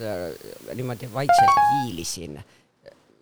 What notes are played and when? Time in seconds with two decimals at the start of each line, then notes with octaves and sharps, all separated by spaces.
1.29 F5
1.38 G5
1.48 C#6
1.57 G#5